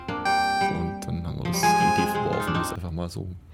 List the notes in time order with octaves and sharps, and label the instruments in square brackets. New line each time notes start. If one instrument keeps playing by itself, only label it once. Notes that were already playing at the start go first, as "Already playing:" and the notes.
Already playing: [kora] C4 F4
A#3 D4
[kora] G3 [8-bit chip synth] G5
[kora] G3
F3
G3
[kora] F3 G#3 [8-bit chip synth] G#5
[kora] G#3 C4
G#3 C4
G#3 C4
F4
D#4
D4
C4 D#4